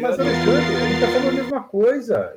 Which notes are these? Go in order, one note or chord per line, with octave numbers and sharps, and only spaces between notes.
E2 B3 F4 A#4 A6 C7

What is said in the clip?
Mas, Alexandre, a gente está falando a mesma coisa.